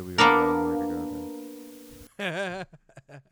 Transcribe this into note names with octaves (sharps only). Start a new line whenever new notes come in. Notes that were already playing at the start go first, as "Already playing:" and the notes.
A#3 B3 D4 A#4